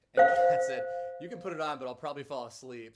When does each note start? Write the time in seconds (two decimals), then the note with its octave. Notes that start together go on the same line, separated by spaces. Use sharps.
0.17 C5 F5